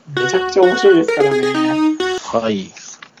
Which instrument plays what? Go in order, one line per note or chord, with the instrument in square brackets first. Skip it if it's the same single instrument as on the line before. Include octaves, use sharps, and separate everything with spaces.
[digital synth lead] F#4
F#4
A#4
G#4
G#4
G#4
D#4
F#4